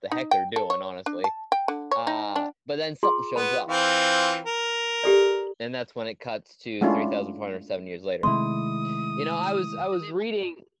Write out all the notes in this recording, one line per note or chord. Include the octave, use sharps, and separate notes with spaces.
D#4
G5
A4
C#5
D4
A5
G5
D3
C#5
D#4
D4
F4 G#4 C6
B3 B5
E3 C4 F4
A#4
G4 A4 D5
G#3 A3 C#4 D4 E4 F4
C3 D#3 G#3 A3 C4 E4 C6 D#6